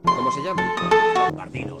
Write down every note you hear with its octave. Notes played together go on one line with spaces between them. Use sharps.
C6
A4
D#6
A4
F#4